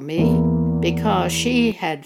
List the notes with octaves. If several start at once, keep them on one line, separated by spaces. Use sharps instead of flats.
E2 E3 A#3 E4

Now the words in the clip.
me because she had